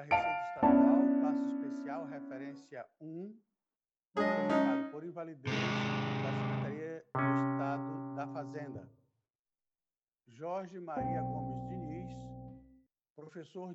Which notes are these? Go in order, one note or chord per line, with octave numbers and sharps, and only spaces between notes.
F5 A5 D7
B3 C#4 D4 E4 F#5 A5
F#3 G#3 D4 G#4 D#5
C#4 D#4
C3 G#3
C3 C#4
B1 C4